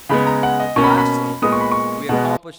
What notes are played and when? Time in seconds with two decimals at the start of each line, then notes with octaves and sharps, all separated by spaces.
0.09 C#3 G#3 B3 B5
0.27 A#5
0.43 F#5
0.60 D#5
0.76 B2 A#3 C#4 C#6
0.84 B5
0.91 A#5
0.98 B5
1.42 A#2 G#3 B3 D#6
1.52 C#6
1.61 B5
1.72 C#6
2.09 B2 G#3 B3 F#5